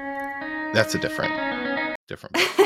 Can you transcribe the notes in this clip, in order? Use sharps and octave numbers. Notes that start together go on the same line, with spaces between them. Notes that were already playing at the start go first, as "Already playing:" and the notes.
Already playing: C#4
D#4
D#4
C#4
B3
C#4
D#4